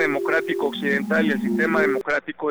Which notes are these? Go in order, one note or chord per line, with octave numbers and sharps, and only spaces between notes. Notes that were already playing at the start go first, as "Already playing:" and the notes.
Already playing: F4 G4
A#3
G3
G#3
G#3
A#3
F4
G4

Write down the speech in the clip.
democrático occidental y el sistema democrático